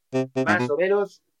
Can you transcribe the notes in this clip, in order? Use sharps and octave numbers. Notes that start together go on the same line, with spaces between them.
C3
C3
G#2
B2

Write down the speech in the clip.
más o menos.